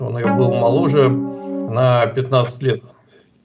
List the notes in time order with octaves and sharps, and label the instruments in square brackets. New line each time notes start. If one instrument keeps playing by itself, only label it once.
[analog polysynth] G3 C#4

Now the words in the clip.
Он ее был моложе на 15 лет.